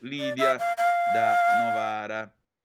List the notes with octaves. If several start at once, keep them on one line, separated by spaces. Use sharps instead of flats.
D5
E5
F5
F5